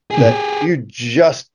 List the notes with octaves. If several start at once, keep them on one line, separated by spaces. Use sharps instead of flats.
G4 G#4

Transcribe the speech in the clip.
that mm-hmm. you just